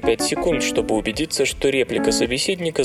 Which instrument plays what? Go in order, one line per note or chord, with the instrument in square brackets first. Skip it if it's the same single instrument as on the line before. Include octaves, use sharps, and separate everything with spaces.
[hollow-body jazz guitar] C#4 F4
D4 F#4
C#4 F4
B3 D4
A3 C#4